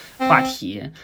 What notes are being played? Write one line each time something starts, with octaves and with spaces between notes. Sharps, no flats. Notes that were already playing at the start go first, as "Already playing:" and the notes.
C4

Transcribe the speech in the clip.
话题。